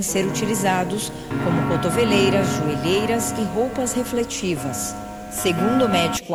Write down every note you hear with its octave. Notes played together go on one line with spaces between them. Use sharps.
E3
D#3
C#3
B2 D#3
A#2 C#3
G#2
F#2
F#2
G#2
F#2 A#2
C#3
G#2 B2
F#2
G#2
F#2
G#2
G#2
G#2 B2
G#2
F#2